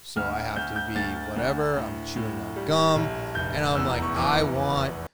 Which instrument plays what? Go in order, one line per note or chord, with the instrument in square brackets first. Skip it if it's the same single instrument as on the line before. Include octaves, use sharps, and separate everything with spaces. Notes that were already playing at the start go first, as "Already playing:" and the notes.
[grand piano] D2 F6
D2 G6
G6
D2 A6
D2
A2
A2
G3
A#1
F1 G6
E2 E6
A#5
C#6
E3 D6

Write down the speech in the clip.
So I have to be whatever. I'm chewing on gum and I'm like, I want